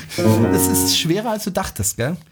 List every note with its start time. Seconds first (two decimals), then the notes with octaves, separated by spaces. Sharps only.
0.18 F3
0.24 A2
0.31 F3
0.37 A#2
0.43 F#2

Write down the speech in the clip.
es ist schwerer als du dachtest, gell?